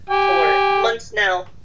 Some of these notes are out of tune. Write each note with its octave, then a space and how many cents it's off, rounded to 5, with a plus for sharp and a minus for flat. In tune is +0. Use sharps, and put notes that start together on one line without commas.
G4 +0 G#5 -25